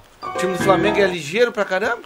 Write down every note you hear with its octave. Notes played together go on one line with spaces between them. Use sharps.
F#5 C#6 D6
C5 F#5 D6 A#6
D2 C#3 E3 G6 G#6 C7
D#5 E5 F#5 G5 A5 A#5
A#4